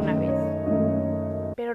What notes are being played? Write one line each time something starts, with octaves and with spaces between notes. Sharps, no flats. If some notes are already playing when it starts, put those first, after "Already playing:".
Already playing: F#2 D#3 A3 D#5
D#5
C#5
F#2 D#3 A3 D#5